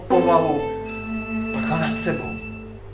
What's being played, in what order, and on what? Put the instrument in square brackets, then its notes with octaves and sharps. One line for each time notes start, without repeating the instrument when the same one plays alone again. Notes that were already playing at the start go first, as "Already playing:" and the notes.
[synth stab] B3 C4 [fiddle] A4
[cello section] A3
[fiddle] E6